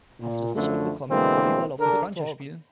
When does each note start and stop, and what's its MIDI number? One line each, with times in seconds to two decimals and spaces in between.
0.20 0.52 46
0.54 0.91 42
0.54 0.91 50
0.54 0.91 53
0.54 0.91 57
1.09 1.63 47
1.09 1.63 50
1.09 1.63 52
1.09 1.63 56
1.09 1.63 58
1.09 1.63 60
1.78 2.01 50
1.78 2.01 62
1.78 2.01 70